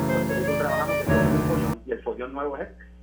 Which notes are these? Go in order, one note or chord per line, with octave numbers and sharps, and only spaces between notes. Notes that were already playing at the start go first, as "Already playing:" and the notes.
Already playing: F#2 C#3 E3 A3
C5
C#5
C#5
D5
D#5
D5
F1 D#2 D3 F#3 A3 C#5